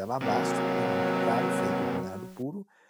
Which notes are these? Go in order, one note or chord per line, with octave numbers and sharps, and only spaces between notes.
C3 F#3 A#3